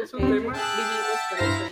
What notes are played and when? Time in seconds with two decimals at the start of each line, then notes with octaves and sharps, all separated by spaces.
0.19 D#2 C4
0.54 G#4 E5 G5 A5 F#6
1.01 F#5
1.37 G2 E4 C5 F5 A#5 A#6